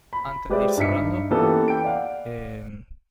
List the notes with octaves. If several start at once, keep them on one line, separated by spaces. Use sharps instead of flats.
B5
G#3 G4 B4 C5 D5 E5
G2 D#4 E5 B6 C#7
E3 A#3 B3 C#4 G4 A4
G5 D7
D5 F5 F#5